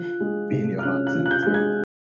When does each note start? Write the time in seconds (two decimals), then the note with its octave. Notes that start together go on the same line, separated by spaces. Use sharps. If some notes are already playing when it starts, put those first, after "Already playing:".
Already playing: F3 F#6
0.20 G#3
0.52 C3
0.79 F6
0.83 C#4 F#6
1.07 F#6
1.15 F3
1.26 F#6
1.31 G6
1.43 G#3 G6
1.54 G#6